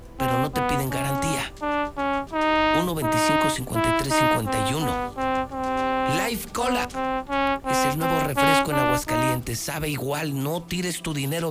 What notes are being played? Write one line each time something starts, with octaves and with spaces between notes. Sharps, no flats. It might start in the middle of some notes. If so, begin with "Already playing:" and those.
C4
B3
C#4
D4
C#4
D#4
D#4
E4
D#4
C4
B3
C4
C4
B3
C4
C#4
C4
C4
C#4
D4
D#4